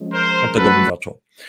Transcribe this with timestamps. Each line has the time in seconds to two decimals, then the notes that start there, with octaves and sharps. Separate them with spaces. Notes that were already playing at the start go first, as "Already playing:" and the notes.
Already playing: F3 G#3 C#4
0.13 A#4 C5
0.56 F#3 A3 C#4 F#4 A4 B4